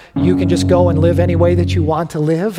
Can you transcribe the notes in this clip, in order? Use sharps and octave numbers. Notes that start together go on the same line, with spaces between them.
F#1 G2 C#3 C#4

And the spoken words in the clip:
you can just go and live any way that you want to live?